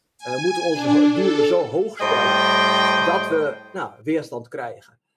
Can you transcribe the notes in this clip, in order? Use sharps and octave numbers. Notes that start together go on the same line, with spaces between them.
G#5
D4
A4
A2 G3 C5 D#5 G5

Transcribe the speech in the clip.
Uh, we moeten onze doelen zo hoog stellen dat we nou, weerstand krijgen.